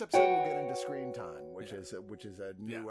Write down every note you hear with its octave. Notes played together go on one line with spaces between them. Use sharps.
F#4 B4 C#5 F#5 G5